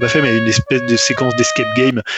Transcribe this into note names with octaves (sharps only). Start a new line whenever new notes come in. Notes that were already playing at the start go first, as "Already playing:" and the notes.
Already playing: C#5
C#5
D#5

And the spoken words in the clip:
pas fait, mais une espèce de séquence d'escape game